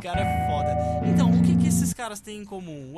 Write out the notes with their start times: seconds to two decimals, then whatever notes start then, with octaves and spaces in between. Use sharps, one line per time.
0.14 E2 A2 G#3 D5 F#5
1.01 F2 A2 D#3 A3 A#3